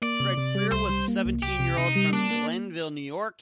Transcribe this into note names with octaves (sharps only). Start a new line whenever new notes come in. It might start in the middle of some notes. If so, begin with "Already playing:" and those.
A#3 D5
C3
C3
G3
C2 C5
G3
A#3
C2
C2 G4
C3
C3 D#4
G3
A#3 D4
A#3